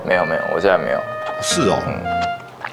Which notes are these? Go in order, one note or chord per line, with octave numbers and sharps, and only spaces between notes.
D5 D#5
D#5
F2 A#3
F5